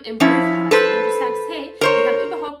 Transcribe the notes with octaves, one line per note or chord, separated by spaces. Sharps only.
F3 C#4 E4
A4 B4 C5
A#4 C5 C#5